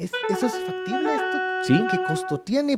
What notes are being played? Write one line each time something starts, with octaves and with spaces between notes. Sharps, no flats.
B4
A4
F#4
A4
F#4
F#4
A4
F#4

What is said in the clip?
¿Es- ¿Eso es factible esto? Sí. ¿Qué costo tiene?